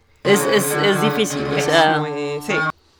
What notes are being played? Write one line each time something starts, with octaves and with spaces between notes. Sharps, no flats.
C#3
C3
C#3
D3
D#3
D3
C#3
C#3
C#3
D3
D#3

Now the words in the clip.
es, es, difícil, o sea... sí,